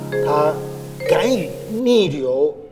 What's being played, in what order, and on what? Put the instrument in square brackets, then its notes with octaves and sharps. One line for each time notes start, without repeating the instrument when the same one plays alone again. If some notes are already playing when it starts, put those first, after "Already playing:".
Already playing: [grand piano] C#3 F3 G#3 D#4
[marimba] G#4 C5
C5
A#4 C#5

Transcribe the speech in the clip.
他敢于逆流